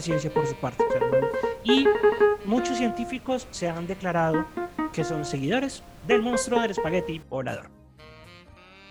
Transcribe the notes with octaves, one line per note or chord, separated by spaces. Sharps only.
C5
A#4
A#4
C5
A#4
C5
A#4
C5
A#4
G#4
A#4
G#4
A#4
G#4
A#4
G#4
F4
D#4
F4
D#4
F4
G#4
C5
A#4
A#4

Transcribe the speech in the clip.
ciencia por su parte. O sea, el man- y muchos científicos se han declarado que son seguidores del monstruo del espagueti volador.